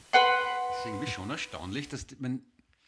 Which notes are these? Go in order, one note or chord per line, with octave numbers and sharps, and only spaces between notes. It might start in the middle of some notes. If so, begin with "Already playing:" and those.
B4 F#5 C6